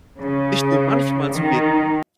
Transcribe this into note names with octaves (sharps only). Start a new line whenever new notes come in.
C#3
D#3